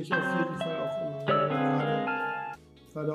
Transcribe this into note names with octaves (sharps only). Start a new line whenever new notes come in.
F#3 C4 C5 G6
E5
G#3 G4 C#5 D5 E6
D3 C4 G#4 B4 F5
G#3 A#4 F5
G#5 A5 F6